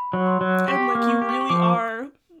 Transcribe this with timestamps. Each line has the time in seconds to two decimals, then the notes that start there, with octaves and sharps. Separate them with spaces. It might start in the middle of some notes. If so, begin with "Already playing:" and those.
Already playing: B5
0.13 F#3
0.27 C6
0.41 F#3
0.68 G4 C#6
0.83 C#6
0.88 D6
0.95 A#3
1.09 C#6
1.22 G4
1.29 C#6
1.41 C#6
1.49 F3 D6